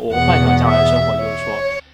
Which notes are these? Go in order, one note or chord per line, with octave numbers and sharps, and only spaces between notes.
E2 B2 B3 F#5
E5
C#5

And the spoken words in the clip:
我幻想将来的生活就是说，